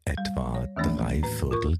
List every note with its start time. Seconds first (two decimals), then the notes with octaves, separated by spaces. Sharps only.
0.18 G3
0.55 C#5
0.76 D#2 D#3 E3 A3 A#3 D4
1.23 A2 B4
1.51 F4 A#4 C#6